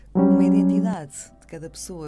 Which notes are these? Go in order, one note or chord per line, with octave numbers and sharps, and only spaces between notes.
F#3 G3 C#4